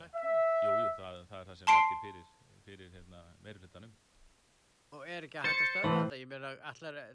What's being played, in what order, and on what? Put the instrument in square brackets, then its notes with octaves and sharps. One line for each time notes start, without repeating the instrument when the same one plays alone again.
[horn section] E5
[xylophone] A5 C6 C7 D7
[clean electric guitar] C5 [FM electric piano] G6 A6 C#7
[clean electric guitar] A2 E3 [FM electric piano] C5